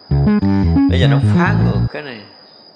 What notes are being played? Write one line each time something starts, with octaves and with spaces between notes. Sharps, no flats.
C#2
G#3
G2
E2
C#4
F2
C#3
G#2
F3
A1
A#1
A#1